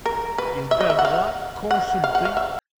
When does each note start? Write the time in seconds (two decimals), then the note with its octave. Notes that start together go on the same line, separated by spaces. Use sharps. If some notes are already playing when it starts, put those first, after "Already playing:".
0.06 A#4
0.38 B4
0.71 E5
0.81 D#5
0.90 E5
0.99 F#5
1.05 F5
1.71 F#5
2.04 F5
2.15 F#5
2.25 F5
2.37 E5